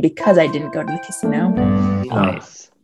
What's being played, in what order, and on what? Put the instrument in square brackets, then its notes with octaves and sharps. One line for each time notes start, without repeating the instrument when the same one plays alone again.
[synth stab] E4 C5
G5
A3 A#3 D4
[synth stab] A#1 B3 D5 [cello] G2